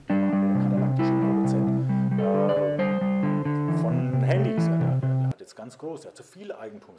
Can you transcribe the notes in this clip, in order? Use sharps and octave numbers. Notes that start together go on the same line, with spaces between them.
G3 D4
G3
C3
C3
G3 E4
G3
C3
C3
G3
G3
A4
D3
D5
D3
G3 C5
G3
D3
D3
E3
C3
C3
A3
E3
C3
C3